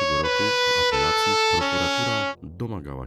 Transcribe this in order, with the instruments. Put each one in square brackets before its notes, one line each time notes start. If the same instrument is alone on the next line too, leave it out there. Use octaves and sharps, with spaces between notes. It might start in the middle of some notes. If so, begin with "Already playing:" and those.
Already playing: [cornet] C#5
B4
A4
C#4